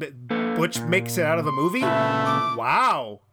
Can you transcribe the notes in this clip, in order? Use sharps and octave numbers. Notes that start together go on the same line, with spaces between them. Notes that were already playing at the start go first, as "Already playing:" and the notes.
A#3 A4 B4
A#2
C6
A#2 C#3 A3 B4 E5
D6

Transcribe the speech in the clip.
Butch makes it out of the movie? Wow.